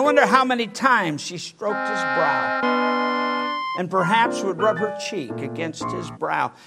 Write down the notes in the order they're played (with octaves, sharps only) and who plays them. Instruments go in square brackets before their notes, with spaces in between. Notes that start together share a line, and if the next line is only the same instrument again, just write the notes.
[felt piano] B4
[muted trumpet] C4 [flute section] D#5 G#5 F6
[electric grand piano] B3 [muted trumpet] D4 [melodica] C6
[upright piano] B5 C6 F6
A#3 C4 D4 F4
B2 A#4 D#6 F#6 F#7
D5 G#5 A6
A#2 A3
A#1 C6 C#6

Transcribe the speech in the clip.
wonder how many times she stroked his brow and perhaps would rub her cheek against his brow.